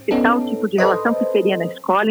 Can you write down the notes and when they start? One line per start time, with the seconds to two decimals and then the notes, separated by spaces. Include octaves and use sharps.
0.11 B3 C#4 D#4 A4
0.78 A4 B4 C5 D#5